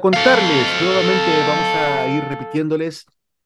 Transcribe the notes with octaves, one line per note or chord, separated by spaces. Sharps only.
A4 F5